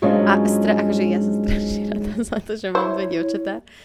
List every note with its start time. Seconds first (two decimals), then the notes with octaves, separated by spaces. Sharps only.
0.02 G#2 F#3 G#3 C#4 D4 F4
2.75 E4 C5 C#5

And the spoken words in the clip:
A stra- akože ja som strašne rada za to, že mám dve dievčatá.